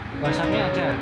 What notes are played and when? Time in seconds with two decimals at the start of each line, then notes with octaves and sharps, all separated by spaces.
0.25 F#3 B3 D#4
0.43 B3 D#4
0.52 C#3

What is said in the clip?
WhatsAppnya ada.